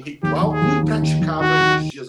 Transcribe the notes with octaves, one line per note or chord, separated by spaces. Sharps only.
D#2 G4
D#2
G#4
D#2
D#2
D#3
D#2
D#3 F#4
D#3